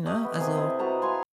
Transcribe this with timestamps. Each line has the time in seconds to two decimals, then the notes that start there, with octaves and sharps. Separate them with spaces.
0.06 A3 G4 D#5
0.24 B3
0.38 C3 G#4
0.56 C4 E4 D#5
0.79 F#4 B4 A5 A#5
1.02 F5 G#5 A#5 C6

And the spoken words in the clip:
Ne? Also